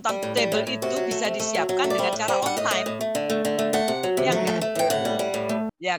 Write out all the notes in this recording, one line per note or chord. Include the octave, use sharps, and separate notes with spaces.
G3
A2
G3
A2
A2
C3 F#4
F#3
A3
C3
A3
F#3
F#3
A3
D5
G3 C5
A2
G3 C5
G3 F#5
A2 D#5
A2
A2
A3
D3
A3
D3
A3
A3 F#5
C3
F#3
C3
A3
A3
A3
A2 G5
A2 F#5
G3
G3
A2
A3